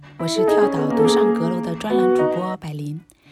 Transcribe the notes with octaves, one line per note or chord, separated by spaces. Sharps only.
E4
A4
D#4 G#4
C#4
B3
A#3
A4
A#3 G#4
B3 F#4
D#4